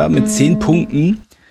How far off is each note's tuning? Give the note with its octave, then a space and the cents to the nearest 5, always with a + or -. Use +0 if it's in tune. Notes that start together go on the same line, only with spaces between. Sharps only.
G#3 +45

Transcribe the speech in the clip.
mit 10 Punkten.